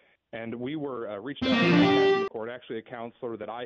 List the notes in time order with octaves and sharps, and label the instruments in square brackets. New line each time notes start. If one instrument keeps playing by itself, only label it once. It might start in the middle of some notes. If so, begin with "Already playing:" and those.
[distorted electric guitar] C4
A#3
F3
D4
G4